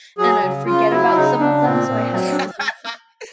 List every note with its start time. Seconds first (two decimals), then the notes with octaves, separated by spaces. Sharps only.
0.18 F#3 G#4
0.43 C#3
0.66 C#3 F4
0.91 F#3 E4
1.16 C#3 D#4
1.39 C#3 D4
1.64 A#2 C4
1.88 A#2
2.13 F#3
2.32 D4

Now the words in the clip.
and i'd forget about some of them so i had like this